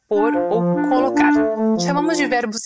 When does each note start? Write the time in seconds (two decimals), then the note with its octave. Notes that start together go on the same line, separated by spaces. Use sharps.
0.13 D4
0.34 F3
0.53 F3
0.75 D4
0.95 A#2
1.15 D4
1.35 A3
1.56 A3
1.77 F3
1.97 F3
2.17 D4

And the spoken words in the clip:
pôr ou colocar. Chamamos de verbos